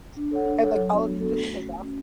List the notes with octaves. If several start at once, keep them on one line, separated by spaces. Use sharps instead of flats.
D4
A4 C#5 F#5
D4
A4 C#5 F#5
F#3
B3 D4 F#4 A4
F#3
B3 D4 F#4 A4
A3
C#4 F#4
A3
C#4 F#4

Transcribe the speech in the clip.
And like all of you just take off,